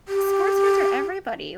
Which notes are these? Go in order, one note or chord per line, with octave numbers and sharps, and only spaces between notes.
G4